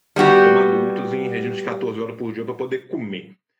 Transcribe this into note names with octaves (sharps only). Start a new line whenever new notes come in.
G3 B3 F#4 G4